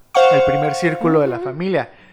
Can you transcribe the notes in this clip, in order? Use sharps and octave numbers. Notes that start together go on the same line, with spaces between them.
C5 F5 F#5 C#6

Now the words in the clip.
el primer círculo de la familia.